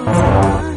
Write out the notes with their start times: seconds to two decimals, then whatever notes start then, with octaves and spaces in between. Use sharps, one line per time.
0.07 A2
0.13 F3
0.19 A2
0.25 E2
0.31 G2